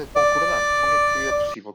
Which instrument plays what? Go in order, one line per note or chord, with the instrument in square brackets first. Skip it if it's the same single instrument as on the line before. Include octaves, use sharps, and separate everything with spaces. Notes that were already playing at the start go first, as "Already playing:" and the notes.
[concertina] D5